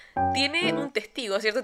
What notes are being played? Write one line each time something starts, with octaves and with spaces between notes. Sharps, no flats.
F#2 G5
D#3 A3 E4 B4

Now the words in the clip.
Tiene un testigo, ¿cierto?